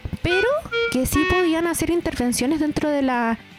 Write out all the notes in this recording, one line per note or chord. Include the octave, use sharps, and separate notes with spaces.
B4
A#4
F#4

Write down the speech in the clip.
pero que sí podían hacer intervenciones dentro de la